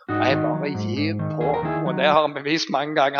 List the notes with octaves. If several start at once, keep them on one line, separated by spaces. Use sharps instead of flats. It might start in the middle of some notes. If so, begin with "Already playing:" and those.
G#2 D#4 F#4
D#3
F#3
G#2
G#2
D#3
D#2 G#4
A#4
D#3 E4 G#4
F#3